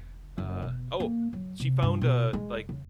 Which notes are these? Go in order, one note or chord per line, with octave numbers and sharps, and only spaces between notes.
F#1
B2
A#3
F#3
C3
G2
B2
G#3
C#3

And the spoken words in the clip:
Uh, oh, she found a, like,